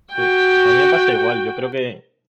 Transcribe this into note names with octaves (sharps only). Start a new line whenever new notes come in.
F#4 G5